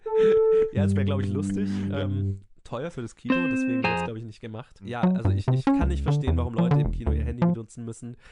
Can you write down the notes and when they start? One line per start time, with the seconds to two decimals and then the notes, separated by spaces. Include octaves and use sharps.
0.06 A4
0.76 G2
3.30 C4 C5
3.84 F2 G#4 C5 G#5 A#5
5.03 F#3
5.25 G2
5.48 C3
5.67 C#4
5.81 C#2
6.08 D3
6.27 E2
6.58 F3
6.71 D3
6.85 E1
7.06 D2
7.42 F3